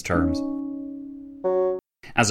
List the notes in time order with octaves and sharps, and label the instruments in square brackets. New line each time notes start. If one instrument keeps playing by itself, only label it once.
[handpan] C#4 D#4
[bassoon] F#3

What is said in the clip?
terms. As